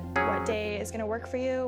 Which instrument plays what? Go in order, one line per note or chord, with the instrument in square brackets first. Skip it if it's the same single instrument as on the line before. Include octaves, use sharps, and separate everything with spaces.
[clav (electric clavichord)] F#3 C#4 G#4 C#5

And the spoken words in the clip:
What day is going to work for you?